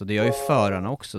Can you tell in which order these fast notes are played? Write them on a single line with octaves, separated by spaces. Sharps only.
G#4 C#5 F5